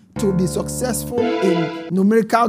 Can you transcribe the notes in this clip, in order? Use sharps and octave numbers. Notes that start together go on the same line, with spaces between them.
D2
E4 A4 B4 F5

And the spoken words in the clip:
to be successful in numerical